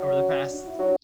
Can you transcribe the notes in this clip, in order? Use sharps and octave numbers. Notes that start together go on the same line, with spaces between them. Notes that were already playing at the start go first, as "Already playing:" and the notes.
Already playing: F#3
C#4
C#4
D4
F#4
E4
F#3 D4